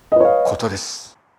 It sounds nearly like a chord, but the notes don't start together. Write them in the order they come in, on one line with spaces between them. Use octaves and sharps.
D#5 B4 C#5 F5